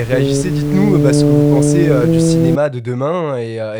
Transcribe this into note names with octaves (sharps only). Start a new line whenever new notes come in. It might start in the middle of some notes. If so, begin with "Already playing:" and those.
C#3
D3
E3